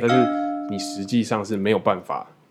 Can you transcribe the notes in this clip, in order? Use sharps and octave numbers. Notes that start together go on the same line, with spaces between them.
D4 D#5 F5 E6 F6 C#7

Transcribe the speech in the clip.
但是你实际上是没有办法，